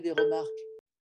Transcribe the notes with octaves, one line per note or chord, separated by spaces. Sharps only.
A4